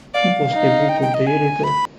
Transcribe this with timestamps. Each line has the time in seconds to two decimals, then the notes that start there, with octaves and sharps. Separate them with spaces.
0.14 D5 F5
0.52 D#4
0.89 G5
1.02 G5
1.14 D#5
1.27 G#5
1.64 B5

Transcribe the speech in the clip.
nu poți să te bucuri de ele că